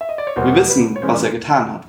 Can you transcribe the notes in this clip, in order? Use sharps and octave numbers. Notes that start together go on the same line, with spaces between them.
E5
D#5
D5
C#5
E2 B2 G3 A#3 C5
B4
C#5
E3 G#3 C#4 C5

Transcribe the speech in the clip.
Wir wissen, was er getan hat.